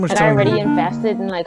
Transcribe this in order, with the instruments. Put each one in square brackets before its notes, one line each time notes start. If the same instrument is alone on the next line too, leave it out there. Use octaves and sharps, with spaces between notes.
[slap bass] A#3 [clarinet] D5
[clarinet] B4
[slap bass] D3 [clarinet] G#4
[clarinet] D#4
F4
[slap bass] A#3 [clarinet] D4
[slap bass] A#3